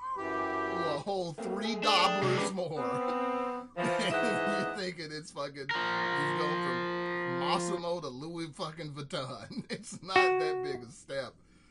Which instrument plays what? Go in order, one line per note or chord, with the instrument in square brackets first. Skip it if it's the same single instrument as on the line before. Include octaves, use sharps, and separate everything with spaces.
[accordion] F#2 E3 G4
[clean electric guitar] A3 A#3 C4
A3 G#4
[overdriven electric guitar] D4
[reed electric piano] G5 D#6
[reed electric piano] C3 [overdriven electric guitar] G#3 D4
[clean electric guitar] G3 C#4 B4 [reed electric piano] D6
[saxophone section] B3 C4
E3 F3
G#2 E3 D#5 E5 F#5
[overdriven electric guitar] F3 A#4
[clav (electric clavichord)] F#4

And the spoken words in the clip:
Ooh, a whole three dollars more. and you thinking it's fucking, you've gone from Massimo to Louis fucking Vuitton. It's not that big a step.